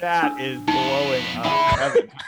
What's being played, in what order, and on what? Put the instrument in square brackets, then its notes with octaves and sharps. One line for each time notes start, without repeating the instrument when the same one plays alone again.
[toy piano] D4 E6
[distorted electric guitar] F2 B3 [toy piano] D#4
[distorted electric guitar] D3 [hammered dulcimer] E4 G#5